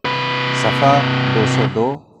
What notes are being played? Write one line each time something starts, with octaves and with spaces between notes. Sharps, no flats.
C3 B4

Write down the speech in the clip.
صفحہ دو سو دو،